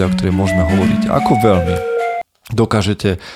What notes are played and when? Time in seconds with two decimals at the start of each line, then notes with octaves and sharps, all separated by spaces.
0.04 F#3
0.30 D4
0.44 E5
0.68 G3
0.81 A3
1.17 F#5
1.53 C5
1.65 A#4
1.98 F5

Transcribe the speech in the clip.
a o ktorej môžeme hovoriť. Ako veľmi dokážete